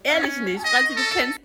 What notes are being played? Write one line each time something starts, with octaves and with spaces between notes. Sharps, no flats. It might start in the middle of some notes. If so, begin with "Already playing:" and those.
C#4
D#5
A4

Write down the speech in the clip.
Ehrlich nicht. Franzi, du kennst